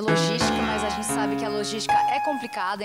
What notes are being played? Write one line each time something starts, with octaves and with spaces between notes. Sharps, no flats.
E3
D2
C#3
G#5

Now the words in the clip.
logística, mas a gente sabe que a logística é complicada,